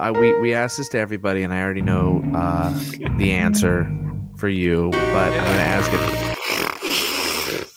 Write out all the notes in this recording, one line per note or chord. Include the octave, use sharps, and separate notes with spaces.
A#4
D2 G#2 C3 E3
D#3 F3 A#3 C#4
D3 A#3 C4 C#4
B1 E2 G#2 D#3
G#3
G1 D#3
A#1 D#4 F#4 G4